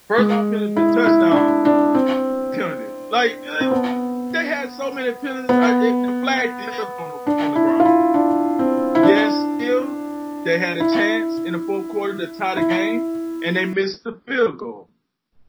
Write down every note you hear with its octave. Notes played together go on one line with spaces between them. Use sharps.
G#3
E4
E4
D4
E4
D4
C4
C4
B3
B3
D4
E4
F4
E4
D4
C4
E4
D4
E4
E4